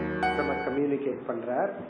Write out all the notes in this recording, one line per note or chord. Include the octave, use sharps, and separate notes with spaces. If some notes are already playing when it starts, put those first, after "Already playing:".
Already playing: D#2 D#3 F#3
F#5